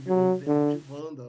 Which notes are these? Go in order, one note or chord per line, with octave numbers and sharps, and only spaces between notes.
F#3
D3